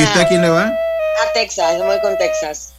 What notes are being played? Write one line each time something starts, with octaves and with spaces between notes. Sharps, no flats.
E5
D#5
E5
E5
D#5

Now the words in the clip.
usted a quién le va? A Texas, yo me voy con Texas.